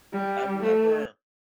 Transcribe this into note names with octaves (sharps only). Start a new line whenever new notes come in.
G3
A3